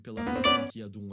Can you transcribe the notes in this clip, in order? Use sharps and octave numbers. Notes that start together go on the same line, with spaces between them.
A#3
B3
C4
B3 C#4 D5